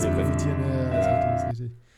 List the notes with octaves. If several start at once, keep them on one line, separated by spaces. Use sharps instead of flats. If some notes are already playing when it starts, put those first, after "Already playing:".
Already playing: F2 D3 G3 E5
E5
F5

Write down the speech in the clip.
Sonst profitieren, wenn, ja, ja, ist richtig, ist richtig.